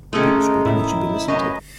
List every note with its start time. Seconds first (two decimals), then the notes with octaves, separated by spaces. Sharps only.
0.13 D#3 G#3 A3 C#4 D#4
0.65 A2 E4
1.28 F#2 B4 D#5 G#5